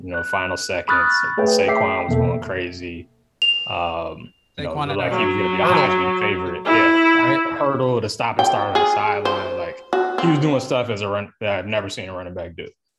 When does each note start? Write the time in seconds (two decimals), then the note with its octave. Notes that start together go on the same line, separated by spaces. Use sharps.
0.14 F#6
0.88 B5 C#6 D#6 F6 F#6 A6
1.37 A3 G#4 B4 C#5 E5 G5
1.68 E5 G5 D6 B6 C7
2.08 E2 B2 A#3 A4 E5
3.42 F7
5.11 F#3
6.65 E4
8.39 G5
8.75 G#4
9.25 C5
9.93 F#4
10.18 C4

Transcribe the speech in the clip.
you know, final seconds, and Saquon was going crazy. Um, you know, like he was going to be the hurdle. Heisman favorite. Yeah, right. the hurdle, the stop and start on the sideline, like he was doing stuff as a run that I've never seen a running back do.